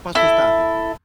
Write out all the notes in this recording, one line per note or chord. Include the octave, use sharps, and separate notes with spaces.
E4 A4